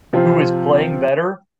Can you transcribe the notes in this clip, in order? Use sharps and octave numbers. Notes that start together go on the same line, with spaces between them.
C3 F3 C4 F4